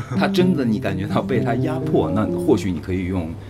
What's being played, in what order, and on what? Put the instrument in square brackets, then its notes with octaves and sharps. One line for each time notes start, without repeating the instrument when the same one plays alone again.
[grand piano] G3
C3
C3
D#3
G3
C3
C3
D#3
C#4
F3